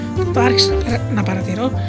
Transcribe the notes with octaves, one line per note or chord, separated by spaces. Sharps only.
F#4
F4
G4